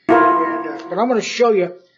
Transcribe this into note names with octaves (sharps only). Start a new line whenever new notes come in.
E4 F4 A#4